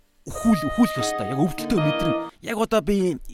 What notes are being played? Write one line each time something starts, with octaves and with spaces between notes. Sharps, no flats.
D#5
D#4 G#4 F#5
D3 A#3 D#4
E3 A#3 D4 D#5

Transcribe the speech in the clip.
өхүүл өхүүлэх ёстой. Яг өвдөлтөө мэдрэн. Яг одоо би